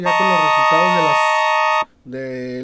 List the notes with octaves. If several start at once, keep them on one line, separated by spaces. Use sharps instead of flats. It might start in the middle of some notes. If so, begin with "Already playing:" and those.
D#5 A5 A#5 C#6 D#6